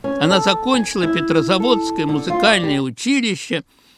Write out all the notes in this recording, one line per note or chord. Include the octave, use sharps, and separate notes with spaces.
C#4
A4
G#5
E4
A4
D3
F4
D5
G4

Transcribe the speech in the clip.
она закончила Петрозаводское музыкальное училище,